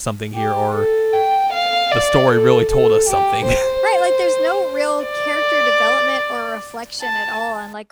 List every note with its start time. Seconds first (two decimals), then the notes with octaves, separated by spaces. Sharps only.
0.35 G4
0.75 A4
1.13 G5
1.53 F5
1.91 D5
2.31 A4
2.70 A4
3.09 G4
3.48 C5
5.06 D5
7.01 A5